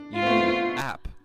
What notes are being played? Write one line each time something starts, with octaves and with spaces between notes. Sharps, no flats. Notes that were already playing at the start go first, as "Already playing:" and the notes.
Already playing: D4
F4
C4
A3 B3